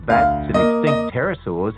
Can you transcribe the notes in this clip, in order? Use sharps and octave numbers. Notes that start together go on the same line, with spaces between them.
D2 F5
A#3 D#5
D#5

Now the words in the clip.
bats, and extinct pterosaurs